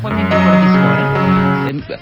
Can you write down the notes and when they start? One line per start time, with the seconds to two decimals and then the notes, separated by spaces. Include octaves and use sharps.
0.10 F#2
0.31 F#3 D#5
0.53 F#3
0.74 C#3
0.95 C#3
1.15 F#3
1.36 C#3